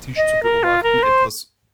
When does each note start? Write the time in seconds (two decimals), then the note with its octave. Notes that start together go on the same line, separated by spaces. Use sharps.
0.16 D#5
0.43 A#4
0.63 F4
0.83 A#4
1.03 C5